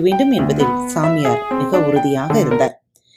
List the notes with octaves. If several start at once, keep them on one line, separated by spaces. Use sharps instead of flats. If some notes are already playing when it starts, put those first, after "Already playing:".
G5
D2
B3
E5
G#4
C4
D4
G5
D3
A#4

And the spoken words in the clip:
வேண்டும் என்பதில் சாமியார் மிக உறுதியாக இருந்தார்.